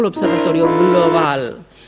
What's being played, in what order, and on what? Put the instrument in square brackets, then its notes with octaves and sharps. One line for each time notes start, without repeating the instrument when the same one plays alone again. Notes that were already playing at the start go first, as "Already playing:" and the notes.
[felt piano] D#4
[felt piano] D4 E4 [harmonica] A#4 C5
[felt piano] D#4 F4 [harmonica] A4 B4
[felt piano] D#4 F4